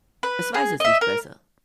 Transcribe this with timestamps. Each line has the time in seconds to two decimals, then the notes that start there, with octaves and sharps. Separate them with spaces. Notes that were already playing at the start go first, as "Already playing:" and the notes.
0.23 B4
0.54 G#4
0.80 D#5 E5
1.01 A#4